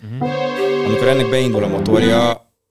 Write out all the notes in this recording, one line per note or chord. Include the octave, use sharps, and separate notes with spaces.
D3 B3 C5 C#5
G4
E2 G2 C5
C2 F3 B3 F#5 B6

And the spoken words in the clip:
Uh-huh. Amikor ennek beindul a motorja,